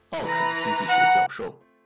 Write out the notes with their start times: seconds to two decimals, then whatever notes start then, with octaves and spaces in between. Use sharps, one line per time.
0.22 E3 B4 A#5
0.89 F#5